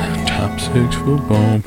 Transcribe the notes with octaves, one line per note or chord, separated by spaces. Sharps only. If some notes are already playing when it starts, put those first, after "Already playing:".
Already playing: E2 B2 A3
E5
F#5
E2 B2 A3
B2 B3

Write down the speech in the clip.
Top six football